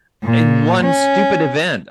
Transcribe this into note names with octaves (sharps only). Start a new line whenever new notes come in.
A#2
C#4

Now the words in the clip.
in one stupid event.